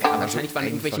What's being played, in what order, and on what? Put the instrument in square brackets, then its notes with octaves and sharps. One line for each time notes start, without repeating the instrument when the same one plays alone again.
[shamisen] D3 G4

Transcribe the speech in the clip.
Aber muss wahrscheinlich waren irgendwelche.